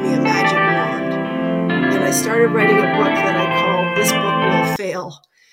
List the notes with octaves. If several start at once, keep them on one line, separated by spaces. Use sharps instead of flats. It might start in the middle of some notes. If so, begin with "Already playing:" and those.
Already playing: D3 A3 C4 E4
A4
E3 A#3 G4
D5
G4
E4
E3 G3 C4
F3 A3 C4
D3 G3 C4 F4
E4
F4
D3 F3 A#3
E3 A3 C4 G4
G4
E4
D4
E3 A#3 E4
A4
G4
E4
C5
F3 A#3 C5
C5
E3 A3 C4 C5
D5
C5
E3 A3 C4 A4
A4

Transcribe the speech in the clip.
me a magic wand, and I started writing a book that I called "This Book Will Fail."